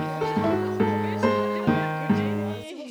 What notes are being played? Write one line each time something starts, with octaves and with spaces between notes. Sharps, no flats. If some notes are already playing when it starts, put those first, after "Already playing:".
Already playing: D#3
A4
G#2
E4
F#4
G#2 A4
G#3 C5
D#3
G#2